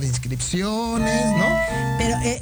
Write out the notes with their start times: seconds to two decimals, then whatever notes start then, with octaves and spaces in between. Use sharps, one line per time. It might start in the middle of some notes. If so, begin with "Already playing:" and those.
0.96 D3 A3 D#5 A5
1.32 E5 B5
1.70 C3 G#3 A#3 A5
2.00 B1 B2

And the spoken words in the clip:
de inscripciones, ¿no? Pero eh,